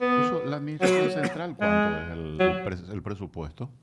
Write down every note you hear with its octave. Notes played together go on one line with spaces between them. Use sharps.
B3
F#3
G#3
F#3